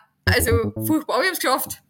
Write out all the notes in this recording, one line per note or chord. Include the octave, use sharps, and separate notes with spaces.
F#2
E2
F#2
G#2
A2